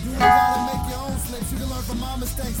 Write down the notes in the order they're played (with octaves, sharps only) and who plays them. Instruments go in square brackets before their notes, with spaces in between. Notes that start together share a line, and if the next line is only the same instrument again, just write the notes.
[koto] B3 G#4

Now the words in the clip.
You ain't gotta make your own slips, you can learn from my mistakes.